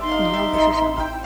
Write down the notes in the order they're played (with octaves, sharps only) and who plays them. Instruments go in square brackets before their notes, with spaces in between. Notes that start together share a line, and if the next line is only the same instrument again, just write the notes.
[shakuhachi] D#4 [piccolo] C6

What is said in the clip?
你要的是什么。